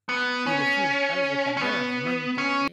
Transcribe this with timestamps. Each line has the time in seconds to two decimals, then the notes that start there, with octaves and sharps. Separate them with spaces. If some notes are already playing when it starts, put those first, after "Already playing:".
0.09 B3
0.46 C#4
1.57 C#4
1.61 B3
2.38 C#4